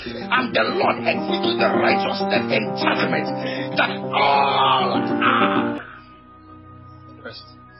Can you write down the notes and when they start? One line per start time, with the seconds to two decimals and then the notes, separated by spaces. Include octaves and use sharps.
0.06 A#2
0.21 G3
0.36 A#2
0.52 A#2
0.67 G3
0.82 A#2
0.98 A#2
1.13 G3 D#4
1.28 G3 F4
1.43 A#2 F4
1.59 G3 G4
1.74 A#2 F4
1.89 G3 G4
2.05 G3
2.20 G3
2.35 A#2
2.51 C3
2.66 G3
2.81 G3 D#4
2.97 C3
3.11 G3 D#4
3.27 C3 D4
3.41 C3 C4
3.57 C3 D4
3.73 G3
3.87 G3
4.03 C3
4.18 C3
4.34 G3
4.48 C3
4.64 C3
4.79 G3
4.94 A#2 D4
5.09 A#2 D4
5.25 A#2 C4
5.40 G3 D4
5.55 A#2 D4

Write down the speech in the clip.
And the Lord executed righteousness and judgment that all are.